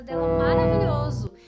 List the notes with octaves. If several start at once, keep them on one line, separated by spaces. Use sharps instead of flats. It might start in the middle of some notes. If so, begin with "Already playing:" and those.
B1 G2 B2 E3